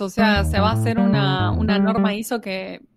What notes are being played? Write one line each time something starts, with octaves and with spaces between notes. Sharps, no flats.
G#3
D#2
F#2
A2
G3
C#3
G#2
E2
G3
G3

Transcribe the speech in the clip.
O sea, ¿se va a hacer una, una norma ISO que